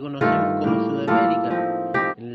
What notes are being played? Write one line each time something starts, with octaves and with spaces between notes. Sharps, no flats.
G2 D#3 A3 F4 A4
A2 G3 A#3
A2 G3 A#3 F4 A4
F3 C4 D#4
F3 C4 D#4 G4